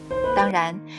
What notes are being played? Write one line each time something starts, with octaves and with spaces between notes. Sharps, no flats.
C5
B4